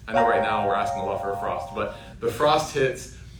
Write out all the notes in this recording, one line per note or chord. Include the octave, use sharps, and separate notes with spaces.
C#5 F5 G5 A#5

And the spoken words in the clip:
I know right now we're asking a lot for a frost, but the frost hits